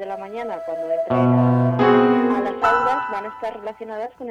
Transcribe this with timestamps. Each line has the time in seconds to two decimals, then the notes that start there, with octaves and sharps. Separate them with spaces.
0.03 E5
1.10 B2
1.79 B3 C4 F#4 G#4
2.07 A#4
2.62 G5 A5 B5 E6 F#6